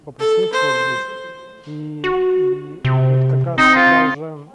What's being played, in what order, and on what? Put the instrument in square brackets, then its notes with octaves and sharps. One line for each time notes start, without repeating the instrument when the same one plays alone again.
[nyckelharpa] A4
C5
[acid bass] F#4
C3
[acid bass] C4 [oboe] D#4
[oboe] F4